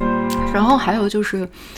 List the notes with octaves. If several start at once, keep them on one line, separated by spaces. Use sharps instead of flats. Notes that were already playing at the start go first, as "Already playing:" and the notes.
Already playing: A#2 G3 C5